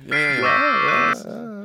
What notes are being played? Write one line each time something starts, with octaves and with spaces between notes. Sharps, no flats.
F6 A6 B6 C7 D7
C#6 D6 E6 G6 A#6 B6
D6 F#6 D#7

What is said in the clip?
Ja, ja, ja. Ja, ja, das-